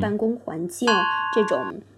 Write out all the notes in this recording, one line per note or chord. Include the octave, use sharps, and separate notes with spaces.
A5 C6 C#6 F#6 G#6 F7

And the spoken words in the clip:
办公环境，这种